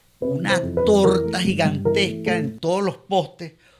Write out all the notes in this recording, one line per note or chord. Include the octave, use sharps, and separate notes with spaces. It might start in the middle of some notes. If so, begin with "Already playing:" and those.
C3 B4
E3
C5
F2
B4
F2
E3 A#4
A3
G2
G2
E3 A#4
A3
A2 A4